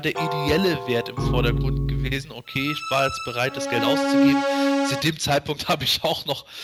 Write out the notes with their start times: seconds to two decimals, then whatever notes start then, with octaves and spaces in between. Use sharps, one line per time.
0.15 G4 B4 F5 A5 C6 C#6
1.17 G#1 A#2 C#3 C#6
2.44 E6
3.46 C#4